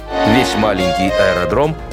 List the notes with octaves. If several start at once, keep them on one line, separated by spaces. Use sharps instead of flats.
A#3 C#4 F4 A4 D#5 F#5
C#5 F5
C5 D#5